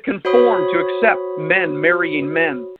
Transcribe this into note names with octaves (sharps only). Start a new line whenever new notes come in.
F#4 C5 C#5 B5 D#6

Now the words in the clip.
conform, to accept men marrying men,